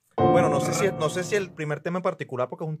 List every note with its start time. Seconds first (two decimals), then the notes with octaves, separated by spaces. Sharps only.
0.18 A1 D2 A#2 C5 F#5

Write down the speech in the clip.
Bueno, no sé, si, no sé si el primer tema en particular, porque es un